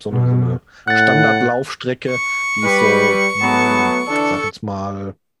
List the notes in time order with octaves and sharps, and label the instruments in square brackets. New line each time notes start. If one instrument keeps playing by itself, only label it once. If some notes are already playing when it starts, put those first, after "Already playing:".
[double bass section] B2
[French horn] A2 [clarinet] F#5 [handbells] F#6 A6
[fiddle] C#6
[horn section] G3 [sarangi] B4
[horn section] F#3 A3 B3 [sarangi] A5
[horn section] D3 E3 D4 [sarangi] A4